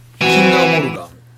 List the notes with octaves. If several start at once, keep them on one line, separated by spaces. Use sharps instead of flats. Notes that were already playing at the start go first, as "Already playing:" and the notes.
E3 C4 F#4